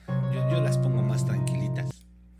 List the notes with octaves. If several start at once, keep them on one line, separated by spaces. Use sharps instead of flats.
C3 F#3 C#5
C#5
D#5
F4
A2 F3
D#4